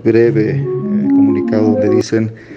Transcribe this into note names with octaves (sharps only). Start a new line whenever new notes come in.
C#3
C#3
F#4
G#3
C#4
F4
A#3
B3
C5
F#4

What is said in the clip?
breve eh, comunicado donde dicen